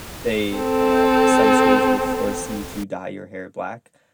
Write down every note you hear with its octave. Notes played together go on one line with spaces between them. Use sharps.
C4 A4